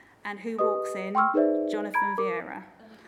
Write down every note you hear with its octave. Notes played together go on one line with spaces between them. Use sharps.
G4 B4 D#5 D#6
G5 C6 C#6 E6 F6
D#4 G#4 B4 C5 D5 E5
A#5 B5 G#6 D7
A#4 D6